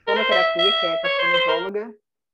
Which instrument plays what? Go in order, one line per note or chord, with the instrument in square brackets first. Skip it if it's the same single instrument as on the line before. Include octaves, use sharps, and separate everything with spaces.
[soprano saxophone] A#4
C5
E5
E5
C#5
C5
C5
A#4